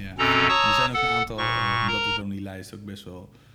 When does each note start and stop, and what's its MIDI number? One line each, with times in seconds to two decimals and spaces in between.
0.18 0.48 42
0.18 0.48 47
0.18 0.48 60
0.18 0.48 61
0.18 0.48 69
0.18 0.48 82
0.49 0.86 73
0.49 0.86 81
0.49 0.86 82
0.49 0.86 85
0.49 0.86 87
0.49 0.86 88
0.94 1.23 69
0.94 1.23 78
1.38 1.87 46
1.38 1.87 85
1.88 2.16 70
1.88 2.16 82